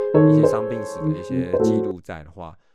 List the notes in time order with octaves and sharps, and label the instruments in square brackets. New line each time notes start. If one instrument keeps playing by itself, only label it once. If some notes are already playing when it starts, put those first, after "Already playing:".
Already playing: [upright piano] G#4 C5
[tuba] D#3 [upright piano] A4 C#5
[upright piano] G#4 C5
[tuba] D#3
C3
[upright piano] C5
[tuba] A2 [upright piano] F#4 A4